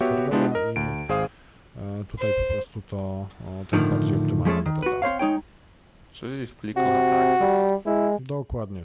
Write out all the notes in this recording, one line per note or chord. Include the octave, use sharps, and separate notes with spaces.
B3 F#4 G4 C#5 E5
G#3 B3 D4 E4 F4 G4
A#4 D#5
D2 D7
G#1 G#4 C5 F5 D#6
C5
A2 D3 D#3 F3
F3 G#3 A3 C#4 G#4 A4
D#3
F#4 B4
C4 C5 C#5 F5
G#3 D#4 C#5 G5
C3 F#4
G3
G#3 E4